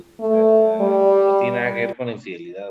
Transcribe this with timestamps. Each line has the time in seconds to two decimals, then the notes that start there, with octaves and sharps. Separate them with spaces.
0.21 A3
0.80 G3